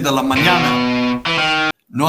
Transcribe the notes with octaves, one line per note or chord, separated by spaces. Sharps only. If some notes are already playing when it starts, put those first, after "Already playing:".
A#2
B2
E3
D#3